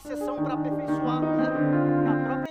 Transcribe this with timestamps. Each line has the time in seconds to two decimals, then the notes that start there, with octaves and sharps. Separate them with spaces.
0.05 D4
0.21 G#4
0.37 D#3
0.55 D4
0.71 G4
0.88 D#3
1.04 B3
1.22 D#4
1.39 C4
1.55 D3
1.73 F4
1.89 F4
2.06 C4